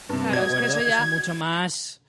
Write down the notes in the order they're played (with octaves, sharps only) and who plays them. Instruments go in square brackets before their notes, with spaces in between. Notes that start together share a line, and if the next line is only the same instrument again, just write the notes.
[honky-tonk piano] G2 C3
[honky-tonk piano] F#4 D5 D#5 [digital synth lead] G#6